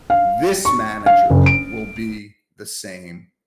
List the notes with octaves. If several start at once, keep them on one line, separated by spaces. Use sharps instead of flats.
F5
C#6
F5
F#1
D7